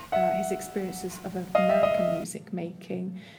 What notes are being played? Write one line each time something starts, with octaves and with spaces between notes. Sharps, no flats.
E5 F#5
D#5 F5
E5
D#5
E5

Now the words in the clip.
uh, his experiences of American music making